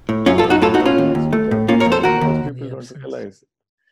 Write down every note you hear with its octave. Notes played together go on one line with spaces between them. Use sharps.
A2
F#2 C#4 F4
F4 A4
F#2
D#4 F#4
A2 F4 A4
D#4 F#4
A2
C#4 F4
D#2
D#2
A3
A2
A#3 C#4 F4
A#4 C#5
F2
A4 C5
D#2 F#4 A#4
D#2